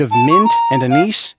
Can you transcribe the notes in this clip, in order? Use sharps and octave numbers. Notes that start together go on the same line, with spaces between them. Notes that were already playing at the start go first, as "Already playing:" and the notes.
A5
C#6
A#5
F5